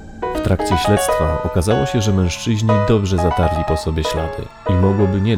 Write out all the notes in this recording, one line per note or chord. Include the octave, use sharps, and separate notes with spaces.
F#4 B4
D#4
D#4 G#4
F#5 B5
D#5 G#5
C#5 F#5
B4 D#5
C#5 F#5
B4 D#5
D#5 G#5
F#5 B5
D#5 G#5
D#5 G#5
D#5 G#5
B4 D#5
G#4 C#5
B4 D#5
F#4 B4
G#4 C#5